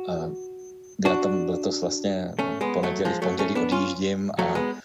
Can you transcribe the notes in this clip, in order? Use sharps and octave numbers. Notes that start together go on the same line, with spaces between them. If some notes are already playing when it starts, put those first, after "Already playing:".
Already playing: F#4
D4 F#4
A3 C#4
G#3 B3
F#3 A3
F3 G#3
F#3 A3
A3 C#4
B3 D4
C#4 F4
F#3 A3
G#3 B3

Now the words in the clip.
uh, já tam letos vlastně ponedělí, v pondělí odjíždím a